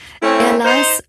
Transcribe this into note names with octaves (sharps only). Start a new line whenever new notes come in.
A3 C4 C#4 E4
D#4 C5